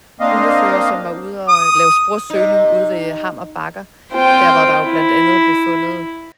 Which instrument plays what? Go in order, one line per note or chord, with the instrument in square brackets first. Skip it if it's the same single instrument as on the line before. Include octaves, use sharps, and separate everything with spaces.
[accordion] A#3 C4 D4 D#5 F5
[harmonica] D#6
[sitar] C3 D#4
[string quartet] C4 F4 C5 G5
E4